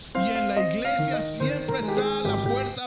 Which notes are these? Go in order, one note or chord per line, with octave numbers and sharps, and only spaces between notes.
C4 F5
F5
C4 D#5
F5
D#3
D#5
D#3 C5
A#4
G#3
G4
G#4
G#1 G4
G4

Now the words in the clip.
Y en la iglesia siempre está la puerta